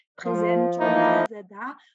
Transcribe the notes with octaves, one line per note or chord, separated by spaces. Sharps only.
F3
E3 F3 A#3 D#4 E4